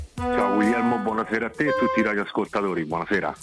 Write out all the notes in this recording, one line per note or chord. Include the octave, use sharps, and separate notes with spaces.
B3
C5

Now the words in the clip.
Ciao Guglielmo, buonasera a te e a tutti i radioascoltatori, buonasera.